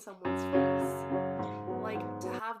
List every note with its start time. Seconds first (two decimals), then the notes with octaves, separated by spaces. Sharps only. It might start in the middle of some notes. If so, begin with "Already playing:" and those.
0.25 F#2
0.53 C#3 F#3 C#4
0.81 F#2
1.10 C#3 F#3 C#4
1.39 G#2
1.67 F#3 B3
1.95 G#2
2.23 F#3 B3